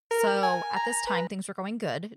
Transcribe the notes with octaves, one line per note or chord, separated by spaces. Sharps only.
A#4
G#5
A#5
B4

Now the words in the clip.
So at this time, things were going good.